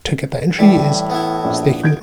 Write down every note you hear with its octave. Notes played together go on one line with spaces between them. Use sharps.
A2 E3 G3 B6
B3 E4
A#1 F4 D5
G6 G#6 D7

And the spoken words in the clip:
to get that entry is staking with